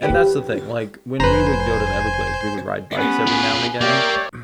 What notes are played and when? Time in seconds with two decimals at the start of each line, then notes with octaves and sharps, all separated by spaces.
0.02 E2 G4 B4
1.20 F1 F2 B4 C5 G#5 A#5
2.96 B3 C#4 G4 B4
3.27 F4 G#4 G#5
3.81 A#3 G4 C#5 D5 E5 G6